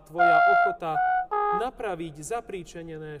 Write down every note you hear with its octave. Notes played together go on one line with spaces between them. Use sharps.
F5
F#5
G#4